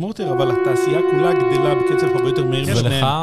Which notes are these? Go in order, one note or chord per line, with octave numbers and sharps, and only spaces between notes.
F4 F#4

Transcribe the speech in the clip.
mortar, אבל התעשייה כולה גדלה בקצב הרבה יותר מהיר ולך, משניהם.